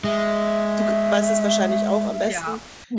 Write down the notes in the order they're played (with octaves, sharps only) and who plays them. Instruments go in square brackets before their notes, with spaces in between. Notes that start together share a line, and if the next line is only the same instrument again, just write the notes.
[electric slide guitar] G#3 [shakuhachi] E5